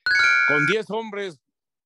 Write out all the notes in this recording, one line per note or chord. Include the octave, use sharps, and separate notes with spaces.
F6 F#6 G#6 C#7 D7